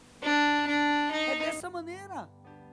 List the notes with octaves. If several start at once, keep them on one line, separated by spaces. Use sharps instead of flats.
D4
D4
D#4